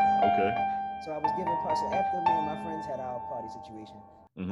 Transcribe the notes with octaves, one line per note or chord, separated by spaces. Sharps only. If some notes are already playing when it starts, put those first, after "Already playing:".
Already playing: G5
F5
G5
A5
A#5
A#5
G5
A5